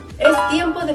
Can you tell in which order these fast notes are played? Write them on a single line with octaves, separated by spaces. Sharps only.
F6 D5 G#5 B5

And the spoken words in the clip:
Es tiempo de